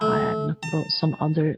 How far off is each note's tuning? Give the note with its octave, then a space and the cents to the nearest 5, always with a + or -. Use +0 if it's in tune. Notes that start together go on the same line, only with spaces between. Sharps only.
A3 -25
A5 +45